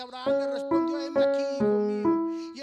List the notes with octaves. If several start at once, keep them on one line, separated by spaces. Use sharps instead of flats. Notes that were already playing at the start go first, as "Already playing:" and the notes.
C#4
E4
C#4
G#3
E4